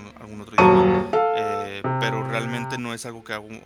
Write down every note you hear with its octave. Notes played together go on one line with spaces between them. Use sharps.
D#1 F#2 F#3 A5 C#6 D#7
A4 F5
C3